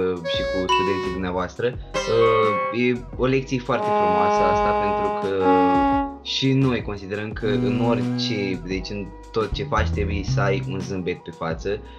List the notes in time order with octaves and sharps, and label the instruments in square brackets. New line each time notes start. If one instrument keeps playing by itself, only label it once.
[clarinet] C#5
[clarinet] F#4 [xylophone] B5 E7
[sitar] G3 C5
[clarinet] C#6
[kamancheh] G#3
C#4
[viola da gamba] B2
[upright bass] D3
E2
C3